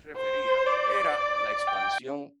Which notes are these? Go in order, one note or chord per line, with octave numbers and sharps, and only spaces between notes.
C5
D5
G5